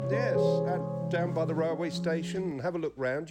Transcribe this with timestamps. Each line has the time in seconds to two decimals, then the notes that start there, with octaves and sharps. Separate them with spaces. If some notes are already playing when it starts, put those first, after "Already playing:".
Already playing: C3 G#3 C#5
0.11 C#4 C5
0.35 E3 G#4
0.57 E3
0.79 C#4
1.02 E3
1.25 C#4
1.47 F3
1.70 C#4
1.93 F3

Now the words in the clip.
Yes, at, down by the railway station and have a look round.